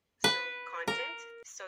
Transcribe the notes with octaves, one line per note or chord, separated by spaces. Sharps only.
B4
A#4